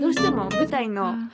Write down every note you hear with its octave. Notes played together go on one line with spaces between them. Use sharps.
C#2 C3 F3 A3 D5
D#5